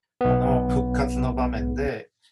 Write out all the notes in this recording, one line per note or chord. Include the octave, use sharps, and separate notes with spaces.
B1 B3